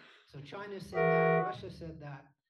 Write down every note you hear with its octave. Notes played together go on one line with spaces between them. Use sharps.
E3 F#4 G#4 A#4 E5